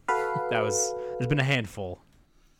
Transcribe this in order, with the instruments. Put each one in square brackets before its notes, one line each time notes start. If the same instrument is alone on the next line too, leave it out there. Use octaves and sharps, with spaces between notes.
[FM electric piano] F#4 A4 B4 F5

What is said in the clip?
That was. There's been a handful.